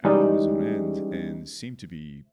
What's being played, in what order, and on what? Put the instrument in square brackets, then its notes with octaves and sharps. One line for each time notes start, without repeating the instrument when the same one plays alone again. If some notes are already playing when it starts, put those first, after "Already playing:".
[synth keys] E3 G3 G#3 C#4 D#4